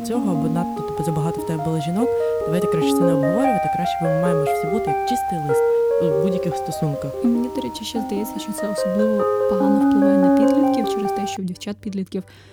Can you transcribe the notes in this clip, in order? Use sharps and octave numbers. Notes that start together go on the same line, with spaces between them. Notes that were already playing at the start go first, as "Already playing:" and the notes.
Already playing: A#3
C#4
A#3
G#5
G#4
G#5
G#4
D#4
F5
F5
A#4
D#5
G#4
G#4
C#4
C5
D#5
G5
G5
F5
C#5
G#4
F5
G4
G5
G5
G5
A#4
A#4
C#5
G4
C5
G5
D#5
C5
G4
D#4
D#4
D#4
C4
D#4
D#4
D#5
C5
C5
G#4
C5
C#4
C#4
C#5
C#4
C5
G5
G4
G5